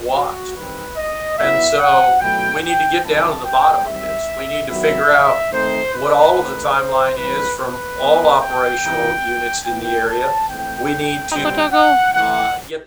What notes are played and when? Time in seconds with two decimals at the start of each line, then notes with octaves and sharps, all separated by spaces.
0.14 F#4
0.55 D#3 G3 C4 B4
0.97 D#5
1.38 F#3 B3 E4 E5
1.79 F#5
2.20 B2 F#3 A3 E4 G5
2.62 G5
3.03 C3 D#3 F#3 C4 E4 A5
3.45 G5
3.86 D#3 G3 C4 E5
4.69 D#3 F#3 B3 E4 E5
5.52 D#3 A3 C4 D#4 C5
5.93 B4
6.35 D#3 A3 D#4
6.76 C5
7.17 E3 G3 C4 E4 B4
7.58 B4
8.00 F#3 B3 D#4
8.42 G5
8.83 C3 E3 G3 D#4
9.65 E3 B3 E4 G5
10.07 A5
10.49 E3 A3 C4 G5
11.31 B2 G3 C4 G5
11.72 F#5
12.14 E3 A3 E4 F#5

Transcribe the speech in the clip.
watched. And so we need to get down to the bottom of this. We need to figure out what all of the timeline is from all operational units in the area. We need to uh, get